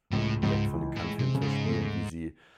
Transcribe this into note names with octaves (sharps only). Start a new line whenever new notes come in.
C#2 A2
C#2 G#2
E3
A2
G#3
C3
C#3
G#2
A3